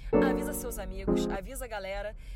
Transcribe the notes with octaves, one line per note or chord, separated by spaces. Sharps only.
F#3 A#3 D4 A4
F3 G#3 C4